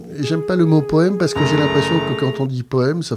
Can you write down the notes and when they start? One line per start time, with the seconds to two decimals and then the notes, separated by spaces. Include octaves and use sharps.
0.21 G#4
1.35 F#1 A3 A#5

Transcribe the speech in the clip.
J'aime pas le mot poème parce que j'ai l'impression que quand on dit poème, ça